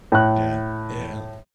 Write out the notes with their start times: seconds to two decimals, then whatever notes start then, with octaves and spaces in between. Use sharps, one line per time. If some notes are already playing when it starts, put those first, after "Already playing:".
0.12 A2 F#6